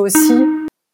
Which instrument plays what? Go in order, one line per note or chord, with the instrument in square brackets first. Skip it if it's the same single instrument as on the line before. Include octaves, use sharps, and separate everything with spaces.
[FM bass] D#4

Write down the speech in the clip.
aussi